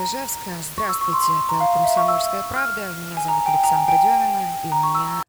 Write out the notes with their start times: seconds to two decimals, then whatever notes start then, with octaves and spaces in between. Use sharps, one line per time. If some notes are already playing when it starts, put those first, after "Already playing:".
Already playing: A#5
0.78 C#6
0.89 E6
1.01 C#6
1.13 C6
1.49 A#5
1.60 F5
1.73 F5
1.84 E5
1.97 C#6
2.08 E6
2.56 F6
3.17 G#5
3.28 A#5
3.46 G5
3.64 A#5
3.76 G#5
3.88 G5
4.72 A#5
4.83 C#6
4.95 E6